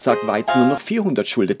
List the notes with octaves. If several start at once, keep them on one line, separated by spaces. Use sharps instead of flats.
G#4 C5 D#5
F4 C5 D#5 F5 G#5